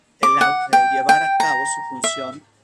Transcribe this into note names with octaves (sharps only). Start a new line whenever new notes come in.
D6
F#5
G5
G5
A#5
E5